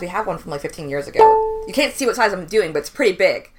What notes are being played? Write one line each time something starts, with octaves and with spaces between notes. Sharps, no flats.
A4 A5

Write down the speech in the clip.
We have one from like 15 years ago. You can't see what size I'm doing, but it's pretty big.